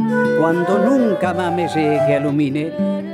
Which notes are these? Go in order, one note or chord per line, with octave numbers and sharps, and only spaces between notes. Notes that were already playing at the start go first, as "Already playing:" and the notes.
B4
B4
C5
C#5
D5
F#5
G5
G#5
G5
F5
E5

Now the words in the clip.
cuando nunca más me llegue a ilumine,